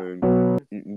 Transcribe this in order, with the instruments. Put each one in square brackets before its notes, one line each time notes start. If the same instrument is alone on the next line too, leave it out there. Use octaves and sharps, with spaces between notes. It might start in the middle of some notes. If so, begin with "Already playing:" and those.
[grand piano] B2 F#3 B3 F#4